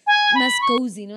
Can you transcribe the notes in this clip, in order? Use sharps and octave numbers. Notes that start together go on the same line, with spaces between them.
G#5
B5
C#6